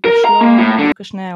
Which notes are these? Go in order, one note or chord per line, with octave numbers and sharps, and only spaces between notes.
A#4
A#5
A#3
A2
D3